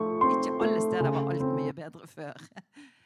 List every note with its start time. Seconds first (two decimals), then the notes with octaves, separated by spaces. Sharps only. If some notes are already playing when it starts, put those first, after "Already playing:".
Already playing: F3 A3 C#6
0.21 C4 C6
0.61 A3
1.00 C#3
1.40 C4